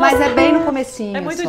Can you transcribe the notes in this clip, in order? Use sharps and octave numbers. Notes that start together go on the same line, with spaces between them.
B4
E4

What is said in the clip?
Mas é bem no comecinho É muito só.